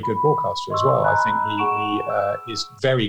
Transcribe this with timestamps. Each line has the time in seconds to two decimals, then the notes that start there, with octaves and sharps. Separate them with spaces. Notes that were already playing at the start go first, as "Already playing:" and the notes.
0.03 B5
0.70 D#5 C6 C#6 E6
1.04 D#5 G#5 A#5 B5 F#6
1.58 G#4 F#5 C#6 D7 E7
2.10 E6